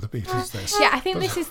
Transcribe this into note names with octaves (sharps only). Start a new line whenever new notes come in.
F#4
G#4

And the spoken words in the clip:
the Beatles, this. Yeah, I think this is